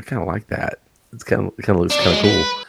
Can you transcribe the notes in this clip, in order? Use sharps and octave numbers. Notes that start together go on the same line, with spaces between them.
D4
F#3
G#3
B4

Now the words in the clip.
kind of like that. It's kind of it kind of looks kind of cool.